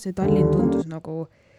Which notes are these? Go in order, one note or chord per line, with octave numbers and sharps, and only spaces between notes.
D#2 D3 G3
D3 G3 A#3 C#4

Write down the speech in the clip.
see Tallinn tundus nagu